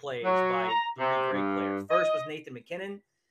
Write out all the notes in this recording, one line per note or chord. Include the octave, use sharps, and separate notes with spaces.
F#3
A#5
C3
G2
D#5